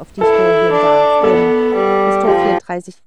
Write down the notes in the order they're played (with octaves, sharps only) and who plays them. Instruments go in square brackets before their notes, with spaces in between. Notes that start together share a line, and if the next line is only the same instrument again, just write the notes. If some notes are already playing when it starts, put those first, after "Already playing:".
[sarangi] E4 [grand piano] A4
[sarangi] D4
[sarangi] B3 [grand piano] A4
[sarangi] G3
[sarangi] F3 [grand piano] G4